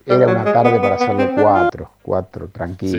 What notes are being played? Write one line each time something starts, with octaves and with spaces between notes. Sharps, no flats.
G3
F#3
G#3
B3
B3
B3
C4
D4
F4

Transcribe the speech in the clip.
era una tarde para hacerle cuatro, cuatro, tranquilo.